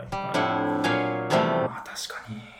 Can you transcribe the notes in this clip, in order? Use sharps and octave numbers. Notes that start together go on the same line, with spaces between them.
G3
F2 A2 D4 E4 F#5
A#2 F#3 C#5 F5 G#5
E2 C3 F3 G3 A3